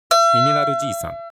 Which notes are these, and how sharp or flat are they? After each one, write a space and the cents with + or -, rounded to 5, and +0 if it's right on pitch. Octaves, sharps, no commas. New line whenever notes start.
E5 +40